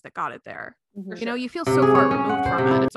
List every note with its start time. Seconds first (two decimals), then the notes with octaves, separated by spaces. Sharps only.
1.66 C3
1.82 G#4
1.95 C#5
2.11 C#4
2.29 F#5
2.46 C5
2.58 C3
2.71 E4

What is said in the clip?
that got it there. Mhm. You know, you feel so far removed from it. It's